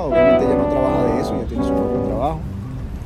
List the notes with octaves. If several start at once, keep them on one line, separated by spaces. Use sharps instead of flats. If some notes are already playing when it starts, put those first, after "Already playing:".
G2 F#3 B3 E4
D4
A2 E3 G3 B3
B2 G3 B3 C#4
C#4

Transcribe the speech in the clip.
Obviamente ella no trabaja de eso, ella tiene su propio trabajo.